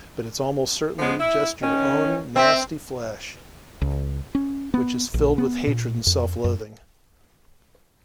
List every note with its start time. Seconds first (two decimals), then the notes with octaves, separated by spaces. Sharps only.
0.99 F3 G#3 B3
1.18 E4
1.62 D#3 C#4
2.36 C4 E5
3.82 C#2
4.35 C#4
4.74 B3
5.14 A#1
5.38 B3
5.67 A#2
6.07 F2
6.44 F#2